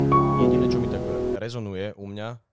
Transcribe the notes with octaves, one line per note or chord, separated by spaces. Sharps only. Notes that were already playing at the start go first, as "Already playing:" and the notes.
Already playing: C#2 C#3 F3
C#6
E2 B2 F#3